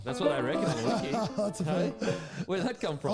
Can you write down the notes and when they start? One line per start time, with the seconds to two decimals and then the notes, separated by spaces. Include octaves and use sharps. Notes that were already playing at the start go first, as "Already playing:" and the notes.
0.08 B3
0.22 D4 F4 A#4 D5
0.39 D#3
0.53 G3 C4 E4
0.68 D#3
0.83 G3 C4 E4
1.00 C4
1.14 E4 A4
1.29 C4
1.45 E4 A4
1.60 A3
1.75 C4 F4 A#4 C#5
1.91 A3
2.06 C4 F4 A#4 C#5